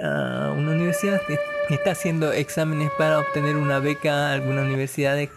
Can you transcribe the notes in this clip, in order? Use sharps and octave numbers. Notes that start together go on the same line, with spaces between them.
D5
C#5
D5